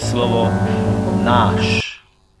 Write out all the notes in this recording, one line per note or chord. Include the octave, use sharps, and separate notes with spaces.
A1
F#3
G2
A3
A1
F#3
G2
A3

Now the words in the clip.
slovo náš.